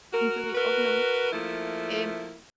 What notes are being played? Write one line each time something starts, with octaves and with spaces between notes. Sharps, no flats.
F#4 A#4
F#4 A#4 B4
F3 A3 A#3 E4